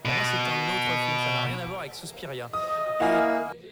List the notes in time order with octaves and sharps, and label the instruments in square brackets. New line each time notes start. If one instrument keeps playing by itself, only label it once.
[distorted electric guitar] B2
[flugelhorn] D#5 [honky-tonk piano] D#6
[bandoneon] A#3 [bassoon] E4 [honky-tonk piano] F#5 G#5 F6